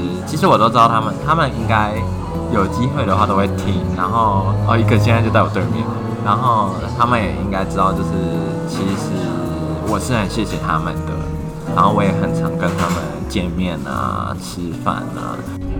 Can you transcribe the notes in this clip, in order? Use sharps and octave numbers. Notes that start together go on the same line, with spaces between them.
C#3
G#2
F#2
E2
F#2
G#2
A#2
F#2
E3
D#3
D#3
E3